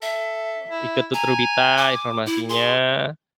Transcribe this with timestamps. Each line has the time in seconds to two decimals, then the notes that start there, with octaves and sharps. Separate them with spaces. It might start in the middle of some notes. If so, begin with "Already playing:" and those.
0.02 A4 E5
0.71 E4
1.14 G#5 A#5
1.77 D6
2.26 E4
2.49 G#4 C6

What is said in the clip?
Iketut Rubita informasinya.